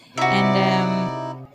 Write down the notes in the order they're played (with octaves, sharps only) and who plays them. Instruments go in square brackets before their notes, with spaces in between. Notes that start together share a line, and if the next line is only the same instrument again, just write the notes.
[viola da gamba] C3 D5 [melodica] D#4 E4 [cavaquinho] F#4 E5